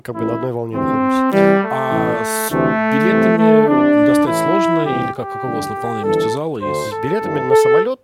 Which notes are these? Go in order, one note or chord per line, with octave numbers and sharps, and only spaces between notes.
A1 A2 E3 E4
D2 C3 E3 C4
C2 C3 E3 G3
A3
A1 A2 E3
D2 C3 E3 A3
C2 C3 E3
A3
C2 C3 E3 D4
A1 A2 E3 E4
C2 C3 E3 G4
G4
A1 G2 D3
G1 G2 E3 A4
D2 D3 C5
A4
G1 G2 E3
A4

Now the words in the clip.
как бы на одной волне находимся. А с билетами достать сложно или как, как у вас с наполняемостью зала? И с- С билетами на самолет